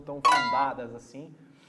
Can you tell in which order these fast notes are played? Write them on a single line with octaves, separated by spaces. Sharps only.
C#6 B5 F#5 F5